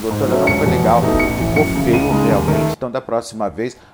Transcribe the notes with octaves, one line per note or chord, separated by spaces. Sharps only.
G#2
F#3 A3 C#4
E1 C#7
E2 B2
E2
B2 A3 D#4
A1 C#7
A2 E3
F#2 C#7
C#3 E3
C#2 D#7
C#3 G#3 D#4
D#2
D#3 A3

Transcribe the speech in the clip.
Doutora, não foi legal, ficou feio realmente, então da próxima vez...